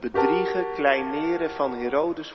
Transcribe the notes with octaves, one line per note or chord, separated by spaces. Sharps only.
F#4 G4 A#4 A5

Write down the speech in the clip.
bedriegen, kleineren van Herodes